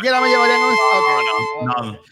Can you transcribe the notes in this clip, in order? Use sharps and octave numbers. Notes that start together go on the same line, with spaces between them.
A4 C6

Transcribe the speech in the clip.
quiera me llevarían a un No, ok. no, no.